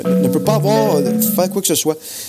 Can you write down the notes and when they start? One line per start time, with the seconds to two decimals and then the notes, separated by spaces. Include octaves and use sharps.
0.05 F#3 B4
0.25 C#4
0.45 D3
0.65 C#4
0.76 C#5
0.85 F#3 B4
1.06 A3
1.26 G3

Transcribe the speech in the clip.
ne, peut pas avoir euh, fait quoi que ce soit.